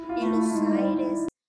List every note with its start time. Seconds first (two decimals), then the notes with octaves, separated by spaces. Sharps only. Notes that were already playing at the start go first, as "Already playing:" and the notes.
Already playing: E4
0.09 F4
0.20 A3 F4
0.31 E4
0.44 A3
0.52 G#3 D#4
0.69 G#3
0.74 G3
0.84 E4